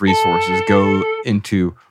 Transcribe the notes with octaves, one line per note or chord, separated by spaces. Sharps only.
A4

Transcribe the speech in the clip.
resources go into